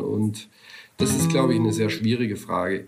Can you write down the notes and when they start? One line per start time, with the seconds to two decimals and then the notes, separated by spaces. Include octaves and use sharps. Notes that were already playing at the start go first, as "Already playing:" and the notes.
1.00 G#3
1.10 C3
1.19 E3